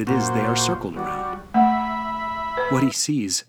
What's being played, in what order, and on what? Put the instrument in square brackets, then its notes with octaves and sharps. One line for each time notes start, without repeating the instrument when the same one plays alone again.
[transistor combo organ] A#2 F#4 C5
G3 F#4
[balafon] A3 [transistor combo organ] E5 B5
[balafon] B4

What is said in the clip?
it is they are circled around. What he sees